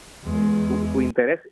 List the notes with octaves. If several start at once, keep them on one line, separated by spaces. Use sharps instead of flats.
E2 G#3